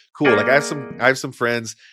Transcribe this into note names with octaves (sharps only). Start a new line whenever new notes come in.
A#3 G#4 D5 D#5 F#5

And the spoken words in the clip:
cool. Like I have some, I have some friends